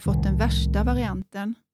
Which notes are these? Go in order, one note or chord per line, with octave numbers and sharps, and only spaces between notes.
C2 A2 D#3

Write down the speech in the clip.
fått den värsta varianten,